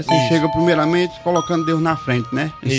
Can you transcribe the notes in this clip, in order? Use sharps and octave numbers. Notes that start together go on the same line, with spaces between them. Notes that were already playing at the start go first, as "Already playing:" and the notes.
E5 A5
D#6